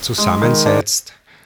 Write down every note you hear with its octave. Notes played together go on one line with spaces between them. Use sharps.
G#3
D#3
D4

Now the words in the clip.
zusammensetzt